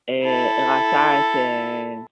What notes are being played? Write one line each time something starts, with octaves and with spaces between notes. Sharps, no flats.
E4 A4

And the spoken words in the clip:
אה, ראתה את אה,